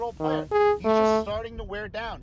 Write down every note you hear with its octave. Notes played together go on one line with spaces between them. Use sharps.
D#3
G#4
A3